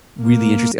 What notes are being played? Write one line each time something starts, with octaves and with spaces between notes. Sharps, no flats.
A#3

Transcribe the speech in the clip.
really interesting.